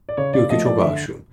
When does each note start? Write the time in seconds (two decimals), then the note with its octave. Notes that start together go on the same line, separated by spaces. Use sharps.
0.09 D5
0.17 C#3 C#5
0.34 D5
0.50 F3 A3 D#5
0.66 D5
0.82 D3 E5